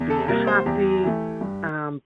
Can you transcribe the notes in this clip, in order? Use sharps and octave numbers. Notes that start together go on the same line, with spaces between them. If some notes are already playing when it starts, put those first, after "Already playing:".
Already playing: E2
A4
C3 G3 A#3 A#4
C5
E2 G4
E3 A3
G2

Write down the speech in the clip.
being happy, um,